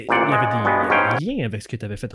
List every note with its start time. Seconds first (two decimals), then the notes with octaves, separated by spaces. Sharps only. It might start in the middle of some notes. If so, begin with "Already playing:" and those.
0.09 A1 A#2 C5 D5 F#5
0.32 G#3
0.65 G2 B2 G#3 B3
0.90 G#2 C#4 F5 G5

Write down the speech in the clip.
il y avait des, il y avait des liens avec ce que tu avais fait